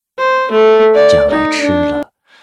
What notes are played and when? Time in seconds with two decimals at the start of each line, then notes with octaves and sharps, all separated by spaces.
0.19 C5
0.51 A3
0.94 D5
1.31 D#4
1.61 D4